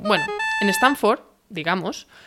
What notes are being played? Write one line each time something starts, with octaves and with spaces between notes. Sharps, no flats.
D#5
A5
G#4
A5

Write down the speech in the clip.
Bueno, en Stanford, digamos,